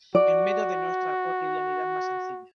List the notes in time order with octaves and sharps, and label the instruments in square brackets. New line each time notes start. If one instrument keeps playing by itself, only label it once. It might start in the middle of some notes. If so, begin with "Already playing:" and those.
[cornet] F#4 [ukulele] D5